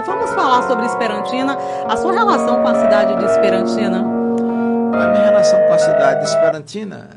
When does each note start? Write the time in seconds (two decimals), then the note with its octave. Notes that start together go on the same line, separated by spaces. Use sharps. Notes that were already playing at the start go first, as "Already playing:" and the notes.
Already playing: A4
0.09 C#3 B4
0.21 A#4
0.31 A4 B4
0.53 F#3 A#4 C5
0.83 B4 C#5
0.97 C#3
1.12 C5 D5
1.41 C#3
1.85 A#3
2.29 C#3 C#5 D#5
2.73 C#3 D5 E5
3.17 A#2 E5 F#5
3.61 F#3
4.05 A#3
4.49 A#3
4.93 G#2 D#5 F5
5.37 D#3
5.81 D#3 E5 F#5
6.24 G3 E5 F#5